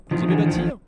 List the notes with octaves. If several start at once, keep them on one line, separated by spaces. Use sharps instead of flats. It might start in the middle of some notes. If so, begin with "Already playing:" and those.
D#3 F3
D3 E3
D#3 F3